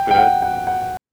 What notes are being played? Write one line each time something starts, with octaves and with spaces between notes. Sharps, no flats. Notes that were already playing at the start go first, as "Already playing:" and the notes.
Already playing: G5
G5
F#5
F#5
F#5